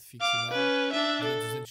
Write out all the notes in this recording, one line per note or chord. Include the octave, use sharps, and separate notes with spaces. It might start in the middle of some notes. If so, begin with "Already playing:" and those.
F5 D6
C#4 B4
D4 E5
A4